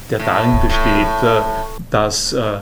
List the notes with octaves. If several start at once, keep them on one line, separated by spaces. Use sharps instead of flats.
A2
A2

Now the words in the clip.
darin besteht, dass